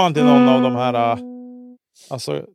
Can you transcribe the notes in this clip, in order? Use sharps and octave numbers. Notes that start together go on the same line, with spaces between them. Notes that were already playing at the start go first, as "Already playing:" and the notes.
B3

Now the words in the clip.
han till någon av de här, äh, alltså